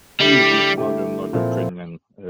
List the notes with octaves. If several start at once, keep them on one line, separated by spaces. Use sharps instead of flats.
D3 G3 A3 E4 G4
D3 A3 E4 G4
A#2 F3 C4 E4 A4